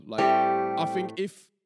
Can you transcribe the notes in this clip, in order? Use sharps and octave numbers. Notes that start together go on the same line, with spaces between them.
A2 G3 A3 C4 G4